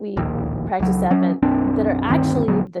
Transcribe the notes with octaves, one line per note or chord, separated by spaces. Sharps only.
D1 A#1 D#2
C#2 F#3
F#3 C#4
B1 F#2 C4 D4
D2 G2 D#3 C4
A#1 D3 F#3 B3